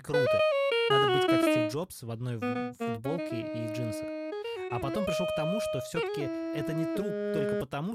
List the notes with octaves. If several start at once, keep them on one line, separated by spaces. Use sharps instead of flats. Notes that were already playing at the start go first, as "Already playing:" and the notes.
B4
D#5
D#5
C#5
A#4
G#4
F#4
E4
E4
D#4
B3
B3
A#3
C#4
D#4
E4
D#4
G#4
A#4
F#4
F#4
E4
C#5
D#5
A#4
F#4
G#4
E4
G#3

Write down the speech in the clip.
круто. Надо быть как Стив Джобс в одной футболке и джинсах. А потом пришел к тому, что все-таки это не true только потому,